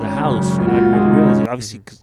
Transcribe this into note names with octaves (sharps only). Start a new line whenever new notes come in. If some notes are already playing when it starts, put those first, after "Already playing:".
Already playing: G#1 C#4
F#2 C#3
C#2 F4
F#4
F4
C3 D#3 G#3 F4
D#4
C#4